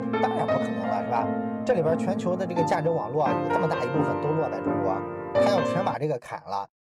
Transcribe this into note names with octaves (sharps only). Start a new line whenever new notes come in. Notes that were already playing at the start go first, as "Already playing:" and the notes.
Already playing: A#2 A3 C4 C5
A4
A#2 A3 C4 D#5
F5
A#2 A3 C4
A#2 A3 C4
G2 D3 F3 A5
G2 D3 F3 C5
A#4
C5
G2 D3 F3
G2 D3 F3
A#2 G3 C4 D5
C5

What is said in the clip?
当然不可能了，是吧？这里边全球的这个价值网络啊，有这么大一部分都落在中国，他要全把这个砍了，